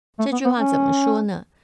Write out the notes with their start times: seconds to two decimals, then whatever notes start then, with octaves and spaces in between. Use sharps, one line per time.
0.19 A3
0.32 B3
0.45 B3
0.58 C#4